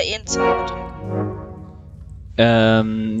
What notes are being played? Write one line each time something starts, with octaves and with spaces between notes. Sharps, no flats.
F3 A#3 C#4 F#4 A#4
G#2 D#3 F#3